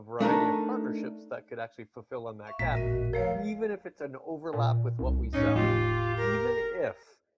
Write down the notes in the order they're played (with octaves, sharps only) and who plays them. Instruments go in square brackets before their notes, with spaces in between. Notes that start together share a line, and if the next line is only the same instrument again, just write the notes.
[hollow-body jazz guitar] A3 D4 D#4 A#4
[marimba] E5 F5 C#6
[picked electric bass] E1 A1 A#2 [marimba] E5 A#5 [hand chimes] B6
[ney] F#4 [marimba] A#4 D#5
[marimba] F3 A3 C#5 [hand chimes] A#4 [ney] F5
[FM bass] A#2
C2
[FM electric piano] E2 A2 [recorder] C#4 [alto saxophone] D#4
[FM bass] F1 [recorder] F4 [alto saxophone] G4
[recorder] A#4